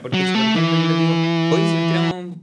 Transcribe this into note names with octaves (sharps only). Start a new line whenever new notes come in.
F#3
A3
E3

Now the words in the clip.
Porque si, por ejemplo, yo les digo, oye, si nos tiramos